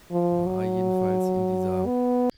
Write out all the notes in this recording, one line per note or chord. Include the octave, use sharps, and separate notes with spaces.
F3
F#3
B3